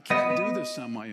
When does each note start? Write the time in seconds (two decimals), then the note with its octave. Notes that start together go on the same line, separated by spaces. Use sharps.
0.10 B3 D#5
0.30 B3